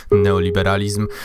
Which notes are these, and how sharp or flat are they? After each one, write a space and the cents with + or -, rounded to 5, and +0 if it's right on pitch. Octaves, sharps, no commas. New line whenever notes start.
G#4 -20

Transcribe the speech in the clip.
neoliberalizm,